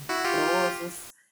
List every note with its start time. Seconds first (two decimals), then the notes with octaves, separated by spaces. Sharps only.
0.09 E4 F#4
0.24 F4 G4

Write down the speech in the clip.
o Prosas,